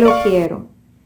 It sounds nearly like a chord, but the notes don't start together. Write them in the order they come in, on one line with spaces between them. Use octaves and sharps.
D5 C#6 F5